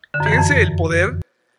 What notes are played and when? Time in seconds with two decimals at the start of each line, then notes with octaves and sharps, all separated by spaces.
0.14 D3
0.20 F#2
0.26 E3
0.32 F#2
0.38 F2